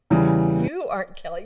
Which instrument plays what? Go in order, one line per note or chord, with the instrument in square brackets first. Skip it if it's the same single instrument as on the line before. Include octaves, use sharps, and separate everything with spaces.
[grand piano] E2 C#3 E3 G3